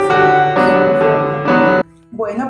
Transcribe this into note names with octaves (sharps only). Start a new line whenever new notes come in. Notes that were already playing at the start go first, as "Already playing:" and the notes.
Already playing: F#3 D4 G4
D3 F#4
F#3 B3 D4
D3
F#3 B3 D4